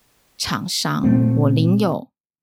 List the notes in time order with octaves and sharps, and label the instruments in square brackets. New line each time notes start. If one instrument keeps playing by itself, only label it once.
[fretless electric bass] A#2 A3 C4